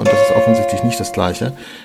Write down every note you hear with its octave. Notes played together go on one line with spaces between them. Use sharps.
F4 C#5